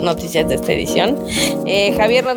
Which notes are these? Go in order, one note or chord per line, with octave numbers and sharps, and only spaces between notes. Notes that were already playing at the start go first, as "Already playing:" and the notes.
Already playing: F#3 A#3 D#4
F#3 A#3 D#4
F#3 A#3 D#4
D#3 F#3 A#3 C#4
D#3 F#3 A#3 C#4